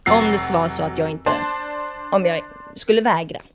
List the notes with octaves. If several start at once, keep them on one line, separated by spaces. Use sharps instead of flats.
F1 F#3 F#4 E6 C7
D4 C5 A5